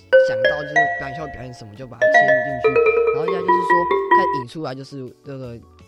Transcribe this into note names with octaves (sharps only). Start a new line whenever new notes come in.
C5
D5
F5
D#5
F5
D#5
A4
A#4
A4
A#4
A4
G4
F4
F4
G4
F4